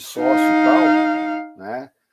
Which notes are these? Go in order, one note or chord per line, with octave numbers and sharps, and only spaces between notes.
D#4 F5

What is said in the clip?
sócio tal, né,